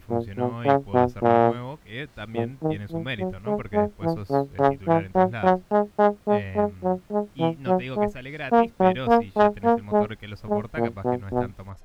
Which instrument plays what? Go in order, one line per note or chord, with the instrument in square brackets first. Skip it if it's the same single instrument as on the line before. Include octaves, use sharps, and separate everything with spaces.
[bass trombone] A#2
B2
C#3
B2
A#2
A#2
D#3
E3
F#3
G#3
G#3
E3
C#3
C#3
E3
F#3
F#3
G#3
G#3
G#3
G#3
F#3
G#3
E3
F#3
G#3
A#3
F#3
A#3
G#3
A#3
G#3
G#3
A#2
B2
B2